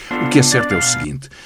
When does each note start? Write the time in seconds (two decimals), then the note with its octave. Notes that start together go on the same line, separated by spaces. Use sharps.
0.11 B3 D4 F4 A4 C5
0.52 D4 D5
0.71 B2 F5